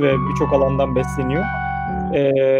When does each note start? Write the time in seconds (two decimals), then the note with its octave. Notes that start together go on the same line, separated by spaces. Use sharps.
0.02 D6
0.11 C#2 C#3 F#3 C#6
0.27 B5
0.41 A5
0.99 F#5
1.35 F#5
1.43 G5
1.86 D2 D3 F#3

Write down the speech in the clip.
ve birçok alandan besleniyor. E,